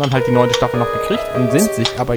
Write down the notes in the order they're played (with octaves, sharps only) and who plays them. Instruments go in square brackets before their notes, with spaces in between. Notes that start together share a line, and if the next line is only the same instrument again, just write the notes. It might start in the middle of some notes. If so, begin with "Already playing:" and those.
[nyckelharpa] A#4 [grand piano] B4
[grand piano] B4
[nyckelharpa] G#4 [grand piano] D5
[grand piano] D#5
E5
[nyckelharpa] G4 [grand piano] D#5
[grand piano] C#5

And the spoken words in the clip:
dann halt die neunte Staffel noch gekriegt und sind sich aber